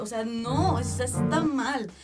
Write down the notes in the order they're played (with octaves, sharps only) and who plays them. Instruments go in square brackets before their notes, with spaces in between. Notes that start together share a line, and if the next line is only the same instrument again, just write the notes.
[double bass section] G#1 F#2 D#3
D3 F3 F#3 A#3